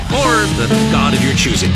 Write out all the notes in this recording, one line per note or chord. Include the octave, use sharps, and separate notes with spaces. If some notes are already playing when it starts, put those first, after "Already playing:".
D#4
A3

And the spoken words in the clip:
Or the god of your choosing.